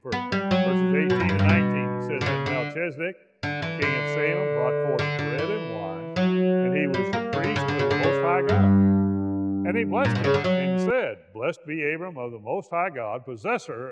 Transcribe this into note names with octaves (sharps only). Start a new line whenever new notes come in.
B3
G3
F#3
B2
F#2
G2
G2
B2
D3
C#3
D3
D3
E3
D3
D3
D3
E3
F#3
G3
A#3
C#3
D3
C#3
D3
C#3
D3
C#3
G2
A#2
B2
C#3
D3
F#3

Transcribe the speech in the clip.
first. Verses 18 and 19, it says, And Melchizedek, king of Salem, brought forth bread and wine, and he was the priest of the Most High God. And he blessed him and said, Blessed be Abram of the Most High God, possessor